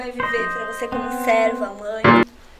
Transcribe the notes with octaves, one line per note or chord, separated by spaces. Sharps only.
C5 D#5
B3 C4
A#2 D#3 G3 D4